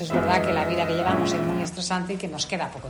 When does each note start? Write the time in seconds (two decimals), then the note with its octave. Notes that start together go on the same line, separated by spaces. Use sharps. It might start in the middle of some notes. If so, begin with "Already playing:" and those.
0.10 F#2 E3 G#3 E5
0.23 E5
0.35 D#5
0.46 E5
0.58 E5
0.83 D#5
1.02 F#5
1.07 A#1 A#2 G#3 C#4 E5
1.31 E5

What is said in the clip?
Es verdad que la vida que llevamos es muy estresante y que nos queda poco